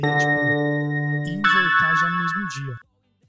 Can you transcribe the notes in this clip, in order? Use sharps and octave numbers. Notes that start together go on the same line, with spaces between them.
D3 A#6
C#6 E6 F#6 G#6 A6